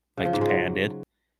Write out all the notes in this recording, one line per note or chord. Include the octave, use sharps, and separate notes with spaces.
C#3
F3
G#2
G#3
F#3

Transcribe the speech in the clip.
like Japan did.